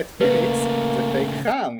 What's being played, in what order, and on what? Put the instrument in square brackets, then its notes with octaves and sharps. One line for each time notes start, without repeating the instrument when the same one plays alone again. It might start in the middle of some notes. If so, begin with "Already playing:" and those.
[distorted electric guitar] C#3 A3 [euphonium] A#3 [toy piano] B4